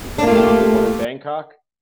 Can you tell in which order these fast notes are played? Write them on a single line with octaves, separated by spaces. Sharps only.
D4 A#3 F4 A3 G4